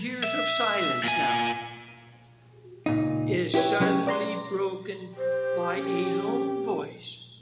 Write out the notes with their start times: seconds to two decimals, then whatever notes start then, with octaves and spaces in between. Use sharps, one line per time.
0.24 E5
1.04 A#2 G#5
2.86 C#2 A#2 D#4
3.54 E4 G4 A4 B4 C#5
3.80 C3 F#3 C#4 G4 B4
4.07 D5 A#5 C6
5.18 G4 C5
5.75 C#4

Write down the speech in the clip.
years of silence now is suddenly broken by a lone voice